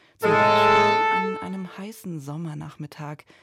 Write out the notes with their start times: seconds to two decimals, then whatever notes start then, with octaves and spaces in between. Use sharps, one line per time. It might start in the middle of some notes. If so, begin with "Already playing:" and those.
0.23 A2 G#3 A4